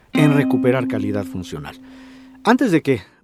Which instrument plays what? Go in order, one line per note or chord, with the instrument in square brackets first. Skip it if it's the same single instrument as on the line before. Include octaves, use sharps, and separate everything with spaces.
[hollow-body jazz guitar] C4 D#5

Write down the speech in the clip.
en recuperar calidad funcional. Antes de que